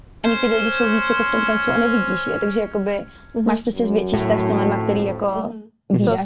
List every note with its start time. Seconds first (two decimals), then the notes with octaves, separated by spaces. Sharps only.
0.25 C#4 C5
3.74 F#2
4.14 A2
4.74 F2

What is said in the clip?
a někteří lidi jsou víc jako v tom kanclu a nevidíš je. Takže jakoby mm-hmm. máš prostě větší vztah s těmi lidmi, který jako mm-hmm.